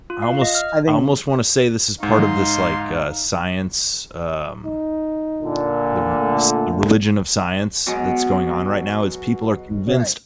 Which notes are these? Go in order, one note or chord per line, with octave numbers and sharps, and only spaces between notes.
F4
F5
D#5
F6
G#2 D#4 F5 C6
D#4
A#2 D3
A3
B2 F#3 G#3